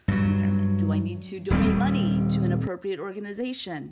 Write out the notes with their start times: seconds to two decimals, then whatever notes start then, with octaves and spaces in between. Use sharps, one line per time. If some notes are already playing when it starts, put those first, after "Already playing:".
0.08 G2 F#3
1.50 D#1 D#2 G3 C4